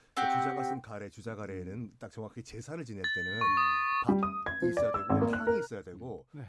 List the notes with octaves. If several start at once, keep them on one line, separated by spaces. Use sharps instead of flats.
C4 F#4 G4
A6
C#6
D#6
G3
D#6
G#6
F3
D5
E6
G#1
A#3
F#6
A#4